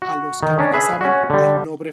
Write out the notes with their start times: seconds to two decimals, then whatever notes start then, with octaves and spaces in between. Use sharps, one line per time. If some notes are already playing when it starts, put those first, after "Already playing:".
0.02 F#4
0.43 D#3
0.59 C#4 D4
0.73 G#4 B4 E5
1.01 C#4 F#4
1.30 D3 G3